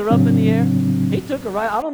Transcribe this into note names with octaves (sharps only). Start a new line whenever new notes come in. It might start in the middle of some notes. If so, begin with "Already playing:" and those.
A2 C#3 F#3 C4 D4